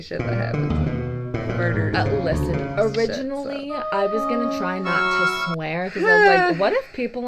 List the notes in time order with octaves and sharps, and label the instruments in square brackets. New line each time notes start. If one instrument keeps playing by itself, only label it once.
[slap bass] A#2
D3
D#2
B2
A2
A#2
G#2
G#2
C#3
D2
C#3
[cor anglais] D#5
[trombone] C#4
[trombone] F#3 [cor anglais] E4 [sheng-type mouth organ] C#6 E6 [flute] F6